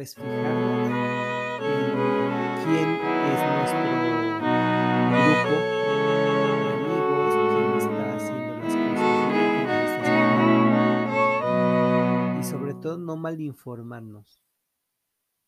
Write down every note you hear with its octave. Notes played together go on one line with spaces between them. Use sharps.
B2 G#3 B3 A4 C#5
B4 D#5
B2 G#3 C#4 A4 C#5
G#4 B4
F#4 A4
E4 G#4
D#3 F#3 B3 E4
D#4
E4
B2 F#3 B3 D#4 F#4
B4 D#5
A4 C#5
C#3 E3 G#3 C#4
F#4 A4
A2 G#3 C#4
D#4
D#3 G#3 B3 E4
F#4 A4
E4 G#4
D#4 F#4
B2 A3 C#4 D#4 F#4
E4
D#4 F#4
A4 C#5
B2 F#3 B3 B4 D#5